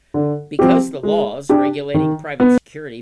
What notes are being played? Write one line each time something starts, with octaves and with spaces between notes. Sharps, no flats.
D3
F3 C4 G4
G#3
D4 G4
D#3
B3